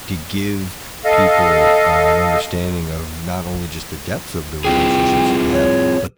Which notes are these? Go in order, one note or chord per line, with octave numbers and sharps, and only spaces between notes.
A4 D#5 F5
C4 F4 G#4 G5
C#5